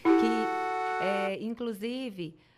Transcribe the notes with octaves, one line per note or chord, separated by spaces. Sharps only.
E4 F#4 G4 A4 F#5